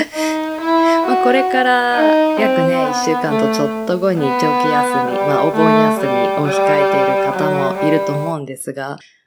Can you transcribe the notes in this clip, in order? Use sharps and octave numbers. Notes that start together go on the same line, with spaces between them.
D#4
E4
F#4
D#4
C4
B3
A3
B3
G3
A3
G3
G3
F#3
G3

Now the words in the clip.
まあこれから約ね、一週間とちょっと後に長期休み、まあお盆休みを控えている方もいると思うんですが、